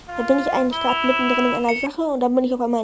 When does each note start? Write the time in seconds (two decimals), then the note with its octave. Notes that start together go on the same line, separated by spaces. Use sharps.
0.08 F4
0.73 E4 G7
0.89 F7
1.04 E7
1.69 C#7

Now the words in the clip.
Da bin ich eigentlich gerade mittendrin in einer Sache und dann bin ich auf einmal